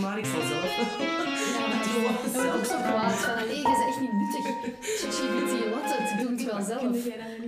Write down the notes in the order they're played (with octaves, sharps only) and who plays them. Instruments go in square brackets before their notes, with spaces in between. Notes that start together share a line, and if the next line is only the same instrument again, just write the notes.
[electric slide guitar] C3
F4
G#4
E4
C#4
C#4
A3
[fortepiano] B4
F#5
A3
G3
F#6
[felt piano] A#5
[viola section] G#3 F4 C5
[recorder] G#5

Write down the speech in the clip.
maar. Ik zal zelf wel Ja, maar het echt, gewoon dan word ik ook zo kwaad. Van, allee, je bent echt niet nuttig. ChatGPT, laat het, doe het wel zelf.